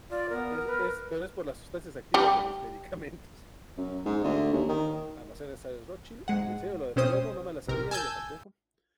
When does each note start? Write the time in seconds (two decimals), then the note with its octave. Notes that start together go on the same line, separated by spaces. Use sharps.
0.11 F4 D5
0.29 B3 A#4
0.67 B4
2.14 G3 G4
3.78 F#2
4.06 G#2
4.24 D2
4.53 D#2
4.69 D#3
6.28 G#2 G#3 F#5
6.96 B2 C4 C#4 C5 D#6
7.67 A1 C3 A#4
7.91 G#5 A5 E6 G6 G#6